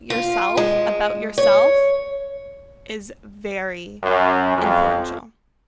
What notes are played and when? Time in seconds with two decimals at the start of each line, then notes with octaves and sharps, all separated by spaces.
0.10 F4
0.57 G#3
1.38 C#5
4.03 F#2
4.58 F2